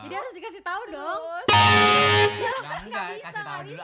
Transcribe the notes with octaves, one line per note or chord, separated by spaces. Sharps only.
G#4 A#5